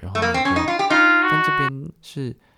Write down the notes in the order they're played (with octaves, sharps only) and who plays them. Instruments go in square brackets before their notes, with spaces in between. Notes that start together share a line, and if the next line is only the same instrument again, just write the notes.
[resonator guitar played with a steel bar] A3
A#3
C4
C#4
D#4
F4
G4
[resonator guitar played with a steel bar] D#4 [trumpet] F4
[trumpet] F#4